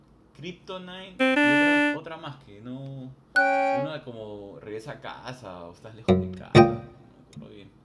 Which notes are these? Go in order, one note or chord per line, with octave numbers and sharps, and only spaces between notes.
C4
D4
C#4 G5 F#6
F#2
C#2 A#2 G#3 D#5 G5